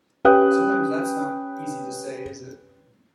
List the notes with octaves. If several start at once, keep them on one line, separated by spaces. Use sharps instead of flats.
C#4 G4 B4 G5 D#6 F#6